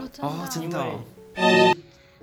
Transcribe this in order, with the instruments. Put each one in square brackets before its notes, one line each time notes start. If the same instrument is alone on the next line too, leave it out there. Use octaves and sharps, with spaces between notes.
[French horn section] A#2 F#3 [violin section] D#5 A5